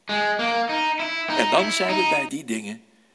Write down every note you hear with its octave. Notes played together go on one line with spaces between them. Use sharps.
G#3
A#3
D#4
E4
D#4
E4
D#4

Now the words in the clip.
En dan zijn we bij die dingen